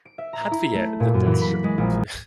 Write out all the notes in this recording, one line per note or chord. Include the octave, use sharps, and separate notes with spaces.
D7
E5
A#5
E4
A3
A#2
F#2
E3
B5
G#3
A#1